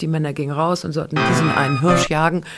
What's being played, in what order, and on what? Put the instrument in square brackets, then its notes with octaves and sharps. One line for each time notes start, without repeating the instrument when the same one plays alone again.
[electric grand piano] A2 C3 [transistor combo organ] G5 D#6
[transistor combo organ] B2
D#6
[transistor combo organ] C3 F3 [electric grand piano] D5 D#6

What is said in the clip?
Die Männer gingen raus und sollten diesen einen Hirsch jagen.